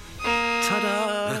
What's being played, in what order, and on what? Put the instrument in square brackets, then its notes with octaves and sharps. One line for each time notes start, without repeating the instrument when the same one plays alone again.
[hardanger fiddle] A#3 D#6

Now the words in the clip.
Ta-da!